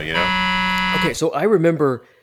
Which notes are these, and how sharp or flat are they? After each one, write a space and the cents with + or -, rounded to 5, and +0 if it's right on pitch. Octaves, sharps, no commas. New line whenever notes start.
F#3 +0 B5 -15